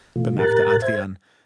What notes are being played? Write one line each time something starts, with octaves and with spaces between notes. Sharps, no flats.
B2 E3 A3 F4
A2 G4 A#4 A#5 F#6 A6
C5 E5 G#6